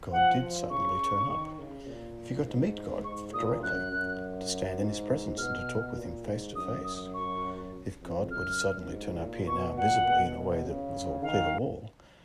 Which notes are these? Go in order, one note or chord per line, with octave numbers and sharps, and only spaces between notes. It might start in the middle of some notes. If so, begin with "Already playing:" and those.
F3 F#5
F3
C#3 C#6
D#3
C#3
A#2
G#2
G#2 C#6
A#2 D#6
F#2 F#6
F#2
G#2
B2 F6
A#2
G#2
F#2 D#6
D#6
C#6
F2
F#2 F6
G#2
A#2
B2 C#6
A#2 F#5
B2
C#3
D#3 F5